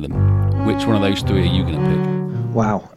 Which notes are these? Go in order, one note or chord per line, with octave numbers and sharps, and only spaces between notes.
G1 G2
C#4
E2 C3
D3 F#3
A#2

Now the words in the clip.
them. Which one of those three are you going to pick? Wow,